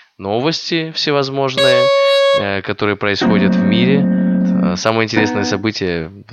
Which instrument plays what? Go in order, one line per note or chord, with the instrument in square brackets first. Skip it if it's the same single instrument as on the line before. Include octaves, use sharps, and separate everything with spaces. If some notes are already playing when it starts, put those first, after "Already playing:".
[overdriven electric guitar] C#5
[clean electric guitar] F#3 A3 A#3 C4 D#4 F#4
B3 D#4 F#5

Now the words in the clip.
новости всевозможные, э, которые происходят в мире, самое интересное событие,